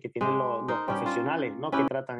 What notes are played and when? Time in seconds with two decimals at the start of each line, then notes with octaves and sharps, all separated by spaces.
0.21 G#3 G4
0.68 D#4 A#4 C5
0.88 G3 C#4 G4
1.06 F4
1.72 C#4 E4 G4 B4